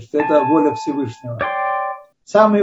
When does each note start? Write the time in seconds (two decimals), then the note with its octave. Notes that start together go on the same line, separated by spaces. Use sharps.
0.20 G#5 A5
1.41 C#5 D5 G5 C6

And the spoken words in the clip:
что это воля Всевышнего. Самый